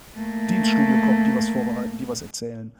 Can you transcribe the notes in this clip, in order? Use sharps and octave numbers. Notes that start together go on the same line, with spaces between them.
A3 A#3